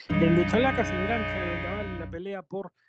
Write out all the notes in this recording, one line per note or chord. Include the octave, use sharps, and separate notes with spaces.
B1 F#2 C#3 E3 G3 D4 D#4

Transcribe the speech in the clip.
en De Chalaca. Se engancha el Vendaval en la pelea por